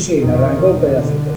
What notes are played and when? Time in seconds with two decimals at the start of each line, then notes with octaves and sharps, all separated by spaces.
0.19 F2 C3 D#3
0.53 E2 B2
0.86 E2 B2 D3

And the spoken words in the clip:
sí, arrancó un pedacito,